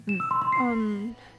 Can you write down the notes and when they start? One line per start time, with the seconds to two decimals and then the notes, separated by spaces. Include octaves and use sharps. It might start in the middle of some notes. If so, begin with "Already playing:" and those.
0.09 E7
0.20 E6
0.31 C6
0.42 C6
0.52 C7